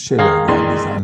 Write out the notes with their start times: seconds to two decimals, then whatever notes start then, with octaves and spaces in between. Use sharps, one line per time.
0.19 D#3 G#3 F5
0.48 A#1 E3 C6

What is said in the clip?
şeyler geldiği zaman